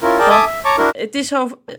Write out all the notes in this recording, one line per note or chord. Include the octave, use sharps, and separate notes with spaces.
C#4 E4 F4 A#4
G#4 A#4 D5 G5 A5
A4 E5 G#5 A5 D6 D#6
E5
C#5 A5 A#5 C#6 D6
D4 E4 F#4 A#4